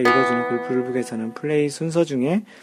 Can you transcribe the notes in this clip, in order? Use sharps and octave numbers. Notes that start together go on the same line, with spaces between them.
E3 B3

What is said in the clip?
읽어주는 골프 룰북에서는 플레이 순서 중에